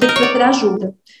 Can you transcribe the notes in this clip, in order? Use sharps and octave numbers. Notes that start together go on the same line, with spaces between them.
D#4
A#4
C#5
D5